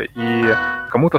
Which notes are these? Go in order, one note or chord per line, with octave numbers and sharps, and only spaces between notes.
A#3 B3 F#4
F#6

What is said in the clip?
и кому-то